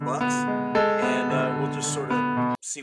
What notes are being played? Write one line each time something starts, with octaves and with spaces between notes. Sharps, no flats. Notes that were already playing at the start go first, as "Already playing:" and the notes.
Already playing: D3 G#3 B3
B3
G#3
G#3 A4
B3
D3
D3
D3
B3
B2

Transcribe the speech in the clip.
Bucks, and uh, we'll just sort of see